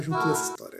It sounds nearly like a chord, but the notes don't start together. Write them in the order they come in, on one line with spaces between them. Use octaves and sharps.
F#4 E4 A#4 A3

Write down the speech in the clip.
junto dessa história.